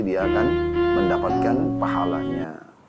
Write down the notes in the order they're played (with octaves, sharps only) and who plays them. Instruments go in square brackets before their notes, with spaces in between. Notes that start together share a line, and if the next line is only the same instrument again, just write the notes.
[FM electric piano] D#2 D#3 F#3 [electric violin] F4
[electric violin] F4
[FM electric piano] A#2 F#3 C#4 F#4
[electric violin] C#4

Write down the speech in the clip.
dia akan mendapatkan pahalanya.